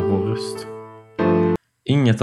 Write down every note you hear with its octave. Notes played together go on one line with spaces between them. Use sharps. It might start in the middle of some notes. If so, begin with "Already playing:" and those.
Already playing: A2 A3 G4
A4
G2 F3 A3 C5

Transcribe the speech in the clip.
vår röst. Inget